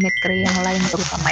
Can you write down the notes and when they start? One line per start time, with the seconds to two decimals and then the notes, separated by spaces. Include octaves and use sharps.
0.01 C7
0.09 B6
0.17 G7